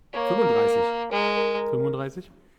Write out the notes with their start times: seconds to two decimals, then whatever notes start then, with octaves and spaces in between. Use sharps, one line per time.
0.13 A#3 C#5
0.38 A#4
1.11 G#3 A#4
1.37 A#4